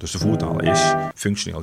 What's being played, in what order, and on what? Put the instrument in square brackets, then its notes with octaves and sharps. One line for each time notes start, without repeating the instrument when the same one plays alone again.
[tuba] E2 [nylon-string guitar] G2 D#3
[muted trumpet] G4 [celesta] E5